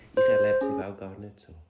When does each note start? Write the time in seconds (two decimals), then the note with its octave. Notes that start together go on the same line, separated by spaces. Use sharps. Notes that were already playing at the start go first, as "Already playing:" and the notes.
0.17 C5
0.61 C#4 G#4